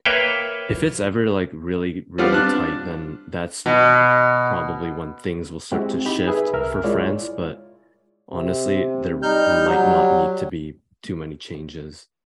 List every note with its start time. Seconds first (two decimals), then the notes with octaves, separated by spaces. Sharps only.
0.05 A#3 B4 C#5 E5 F5 G5
2.18 G3 B3 C4 F4
2.33 D4 F#6
3.66 B2
5.72 G#3 C4 E4 F#4 G4
6.05 D#4 G4 B5
6.27 G#4 B4 E5
6.53 C2 A#4 E5 F6
6.84 G#3 E4 F4 C#5 D5
8.32 C3
9.23 G3 D#4 F6 G6
9.68 F#3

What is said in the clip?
if it's ever like really, really tight, then that's probably when things will start to shift for France. But honestly, there might not need to be too many changes.